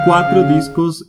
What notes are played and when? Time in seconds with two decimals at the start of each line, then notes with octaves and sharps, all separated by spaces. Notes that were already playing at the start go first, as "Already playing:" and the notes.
Already playing: D3 F5
0.24 C#3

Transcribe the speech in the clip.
cuatro discos,